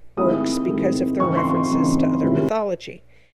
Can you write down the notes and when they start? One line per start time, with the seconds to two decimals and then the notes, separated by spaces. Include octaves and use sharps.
0.17 D#3 G#3 C4 E4 D#6
0.68 D#3 G#3 C4 E4
1.20 C#3 E3 C4 D#4 C#6
1.37 C6
1.71 C#3 E3 C4 D#4
2.22 C3 D#3 G#3 C#4 E4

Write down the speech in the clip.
works because of their references to other mythology.